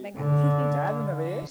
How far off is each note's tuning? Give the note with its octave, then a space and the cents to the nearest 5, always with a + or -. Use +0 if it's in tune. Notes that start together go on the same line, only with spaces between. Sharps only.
D3 -20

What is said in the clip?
Venga. ¿Ya de una vez?